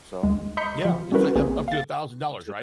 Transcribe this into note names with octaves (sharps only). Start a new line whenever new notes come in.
D#2 G#3
D#5 A#5 B5 G6 B6 C#7
F3
G3 C#4 E4 F#4 A#4 B4
A#1 A#3 C4 G#4
F5 A6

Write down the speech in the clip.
So yeah, um, it's up to a thousand dollars, right?